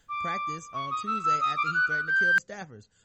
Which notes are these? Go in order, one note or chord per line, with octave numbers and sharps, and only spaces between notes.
D6
C#6
D#6
E6
E6
D#6
D6
F6
F#6
F#6
G6